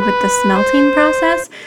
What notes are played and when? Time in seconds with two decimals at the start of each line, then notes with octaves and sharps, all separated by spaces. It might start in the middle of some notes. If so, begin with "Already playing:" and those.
Already playing: B4
0.55 C5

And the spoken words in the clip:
with the smelting process.